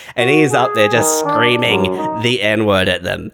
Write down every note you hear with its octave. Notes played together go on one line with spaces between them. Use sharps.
F#4
G#4
D#3
D4
F#2
D#4